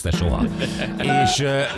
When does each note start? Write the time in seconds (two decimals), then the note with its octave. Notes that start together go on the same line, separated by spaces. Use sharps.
0.13 E3 G3 A3
1.05 F#3 F#5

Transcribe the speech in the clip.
te soha. És,